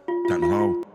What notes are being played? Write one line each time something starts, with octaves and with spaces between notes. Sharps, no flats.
F4
F4
F4
F4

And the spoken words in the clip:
تنها